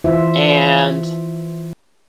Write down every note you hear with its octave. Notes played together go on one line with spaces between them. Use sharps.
E3 E4 F4 C5 E5